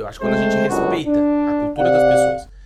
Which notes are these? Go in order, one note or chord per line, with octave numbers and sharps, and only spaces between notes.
G#3 A3 C4 C5
G1 C#2 F#2 F#4
D4
C3 D5 F5 F#5